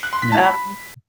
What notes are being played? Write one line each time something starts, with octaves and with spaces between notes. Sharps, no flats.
F#6
C6
B6
A5
B5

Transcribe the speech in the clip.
Ja. ähm,